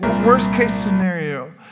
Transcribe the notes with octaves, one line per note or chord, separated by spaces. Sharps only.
C2 A#2 F3 A#4